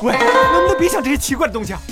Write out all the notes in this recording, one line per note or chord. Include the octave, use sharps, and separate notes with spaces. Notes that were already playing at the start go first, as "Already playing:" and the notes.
C4
A#3
B4
C5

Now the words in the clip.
喂，能不能别想这些奇怪的东西啊？